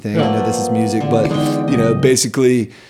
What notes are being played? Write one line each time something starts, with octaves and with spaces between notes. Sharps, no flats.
F3 A3 A#3 B4 D5 F#5
E2 D3
D3 G#3 D#4 G5
C#2 F#3 D#5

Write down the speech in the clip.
thing. Yeah. I know this is music, but you know, basically